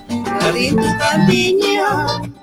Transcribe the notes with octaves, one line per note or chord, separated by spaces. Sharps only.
G4
A5
D#3 G3 A5